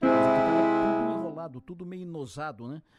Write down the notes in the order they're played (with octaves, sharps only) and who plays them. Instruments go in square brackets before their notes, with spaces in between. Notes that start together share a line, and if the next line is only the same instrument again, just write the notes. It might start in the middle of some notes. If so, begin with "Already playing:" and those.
[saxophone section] C3 G#3 E4 [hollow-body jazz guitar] C4